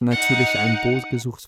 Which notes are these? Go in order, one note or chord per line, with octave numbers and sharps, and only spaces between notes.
D#4 F#5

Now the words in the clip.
natürlich ein Boot gesucht,